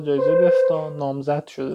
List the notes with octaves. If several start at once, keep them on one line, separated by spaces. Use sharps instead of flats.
B4 C5